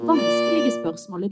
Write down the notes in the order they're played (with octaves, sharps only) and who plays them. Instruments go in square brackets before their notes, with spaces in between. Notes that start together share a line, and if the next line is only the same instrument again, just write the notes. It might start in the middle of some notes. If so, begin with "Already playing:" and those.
Already playing: [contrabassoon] A#2
[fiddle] D5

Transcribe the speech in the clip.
vanskelige spørsmålene,